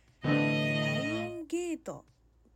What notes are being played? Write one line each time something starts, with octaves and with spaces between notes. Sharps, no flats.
A2 D3 E3 B3 C4 D4 D#5